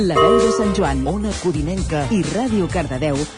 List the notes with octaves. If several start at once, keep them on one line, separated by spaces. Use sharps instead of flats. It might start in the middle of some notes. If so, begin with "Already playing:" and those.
G4 A#4 E5 C6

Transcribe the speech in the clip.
La veu de Sant Joan, Ona Codinenca i Ràdio Cardedeu